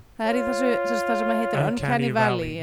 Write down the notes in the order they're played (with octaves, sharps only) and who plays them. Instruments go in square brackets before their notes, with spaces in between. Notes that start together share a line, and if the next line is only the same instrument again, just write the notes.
[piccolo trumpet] F4 [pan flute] C#5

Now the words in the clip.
það er í þessu, þessu það sem heitir Uncanny Uncanny, Valley, Valley.